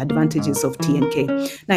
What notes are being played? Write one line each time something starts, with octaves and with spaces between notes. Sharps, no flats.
A#3
G#2
A#4
E3
A#4
C#4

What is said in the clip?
advantages of TNK. Now,